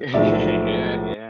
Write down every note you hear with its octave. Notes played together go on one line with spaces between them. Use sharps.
B1 A2 F3 G#3 D5 E5